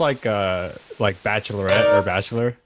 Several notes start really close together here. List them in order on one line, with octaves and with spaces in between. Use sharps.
D5 D#4 A#4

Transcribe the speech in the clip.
like uh like Bachelorette or Bachelor,